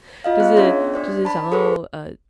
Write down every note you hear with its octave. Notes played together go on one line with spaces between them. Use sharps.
F4 D#5 F5
B3 G#4 F#6
C#4 D4 G#4 C#5 E5 C6
D4 C5 D5
A5 B5
G#4 A4 B4 C5